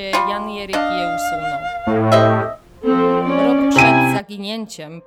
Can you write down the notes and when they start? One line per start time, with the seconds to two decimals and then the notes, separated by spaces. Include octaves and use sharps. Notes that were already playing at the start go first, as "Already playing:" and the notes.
0.13 G3 F4
0.73 D4 D#5 F5
1.87 A2
2.12 C4 G4 D#5 E5
2.84 F3 C4 A4
3.24 C#4 D5
3.76 C3 E4 G#5 D#7